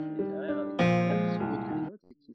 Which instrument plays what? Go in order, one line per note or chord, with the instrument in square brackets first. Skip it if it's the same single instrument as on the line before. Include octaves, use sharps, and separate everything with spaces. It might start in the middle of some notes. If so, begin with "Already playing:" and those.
Already playing: [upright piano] D#3 D4
G3
D4
[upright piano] A#2 [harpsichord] F3
[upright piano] G#3
C2
D#3